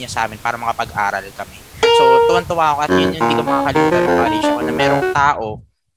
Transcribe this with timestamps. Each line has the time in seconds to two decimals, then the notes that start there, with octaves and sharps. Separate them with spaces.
1.83 A#4
2.89 F#2
3.20 A#2
3.46 C#4
3.75 D#3
3.91 F3
4.07 F2
4.26 D#4
4.43 D4
4.60 D#2
4.79 C#3
5.02 F#4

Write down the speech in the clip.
niya sa amin para makapag-aral kami. So, tuwan-tuwa ako at yun yung hindi ko makakalimutan ng college ako na merong tao,